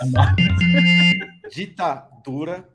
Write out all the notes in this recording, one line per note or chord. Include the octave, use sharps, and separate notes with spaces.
G2
F#2
F3
F2
F3